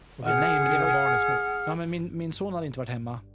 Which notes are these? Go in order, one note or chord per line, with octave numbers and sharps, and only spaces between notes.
G#4 F#5 F6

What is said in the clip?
Och dina, nej, och dina var ju- barn är små. Ja, men min, min son hade inte varit hemma.